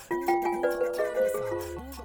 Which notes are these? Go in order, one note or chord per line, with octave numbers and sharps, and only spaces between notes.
F4
F4 G5
F4 G#5
B4 D5
B4
G#4 D#5
C5
G#4
F4